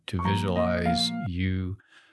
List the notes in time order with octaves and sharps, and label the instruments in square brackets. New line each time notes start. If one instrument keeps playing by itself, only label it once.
[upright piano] C#6
[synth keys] A#2 F3 A#3 [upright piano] A#5
[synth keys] A#2 F3 A#3 [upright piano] D#5
[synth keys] A#2 F3 A#3 [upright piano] F5